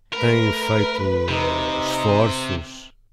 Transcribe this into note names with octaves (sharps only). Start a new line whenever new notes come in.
A3 A#4 B4
C3 D#4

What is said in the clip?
têm feito uh, esforços